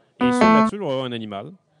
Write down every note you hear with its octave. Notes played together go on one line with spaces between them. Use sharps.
B3
A3